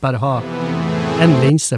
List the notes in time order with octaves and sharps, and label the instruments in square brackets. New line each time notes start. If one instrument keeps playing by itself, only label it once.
[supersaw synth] F2 C3 E3 B3
A2 E3 A3 C4 G#4
B2 A3 C4